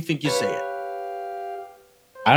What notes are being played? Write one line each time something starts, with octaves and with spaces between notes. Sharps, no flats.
G4 B4 C#5 F5
C5